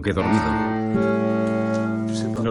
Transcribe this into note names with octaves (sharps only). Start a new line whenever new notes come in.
A2 D4 D#4
G3 C#4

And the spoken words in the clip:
que he dormido. ¿No